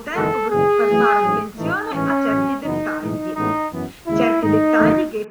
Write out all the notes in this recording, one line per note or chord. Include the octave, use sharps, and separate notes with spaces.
F#1 E2 D#3 G#3 B3 A4
F#1 E2 B2 G#4
F#2 E3 A3
A1 G#2 F#3
A1 G#2 E3 A3 D#4
A1 G#2 E3 C#4
A1 A2 F#3
F#1 F#2 E3 B3 D#4
B1 A2 E3 G#3 D#4
A1 A2 G#3 B3 D#4
F#2 E3 B3
D#2 C#3 G#3 E4
G#2 D#3 A3 D#4
F#1 E2 D#3 A3